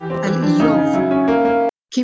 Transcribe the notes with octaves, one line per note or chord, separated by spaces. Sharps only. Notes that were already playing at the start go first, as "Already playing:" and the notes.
Already playing: E3 G4
C4
E3
D4
C#3 D#4
C#3
F#3 E4
C#4
A#3
A#3